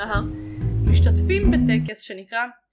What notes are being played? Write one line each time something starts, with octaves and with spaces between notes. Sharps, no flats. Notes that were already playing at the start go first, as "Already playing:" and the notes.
G#2
A1 F#2
E2 G3
D#3 B3